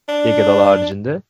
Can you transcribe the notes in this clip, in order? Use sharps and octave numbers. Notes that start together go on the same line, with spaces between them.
D4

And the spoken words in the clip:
Iguodala haricinde.